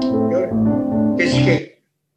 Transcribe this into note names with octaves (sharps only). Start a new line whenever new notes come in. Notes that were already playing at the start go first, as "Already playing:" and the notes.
Already playing: C4 E4
A2 A3
A1
D4
C4
A2 A3 D4
C4
C4
C2 D4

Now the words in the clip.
jo, vždycky